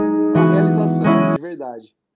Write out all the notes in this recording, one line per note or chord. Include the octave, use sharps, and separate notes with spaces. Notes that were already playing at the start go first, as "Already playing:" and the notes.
Already playing: G#3 D#4 G#4
E3 B3 F#4
G#3 C#4 E4